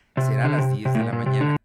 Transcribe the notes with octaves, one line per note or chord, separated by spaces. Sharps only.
C3
D3
C3
C3
A2
A#2
A#2
C3
D3